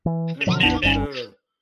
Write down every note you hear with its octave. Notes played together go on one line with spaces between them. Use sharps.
E3
B2 D3 F3 F#3
A#1 F2 B3 D4
G1 G2 C#4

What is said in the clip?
and then uh,